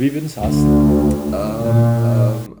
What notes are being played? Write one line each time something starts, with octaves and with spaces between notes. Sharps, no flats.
D2
A#2